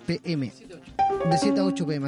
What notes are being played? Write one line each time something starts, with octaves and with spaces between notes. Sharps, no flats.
G5
G4
C#5
G5
C#4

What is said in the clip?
pm. De 7 a 8 pm.